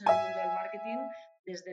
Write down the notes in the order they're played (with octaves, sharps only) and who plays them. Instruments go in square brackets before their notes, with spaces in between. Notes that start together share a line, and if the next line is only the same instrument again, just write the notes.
[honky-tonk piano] E5 G#5